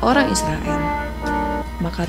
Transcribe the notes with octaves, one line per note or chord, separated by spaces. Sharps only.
G#2 F3 A3 C4 D#4
G#2 F3 A3 C4 D4
G2 D3 F3 A#3 C#4 D4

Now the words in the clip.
orang Israel. Maka